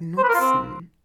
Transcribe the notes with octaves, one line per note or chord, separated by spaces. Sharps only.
C5
B4
A#4
F4
C4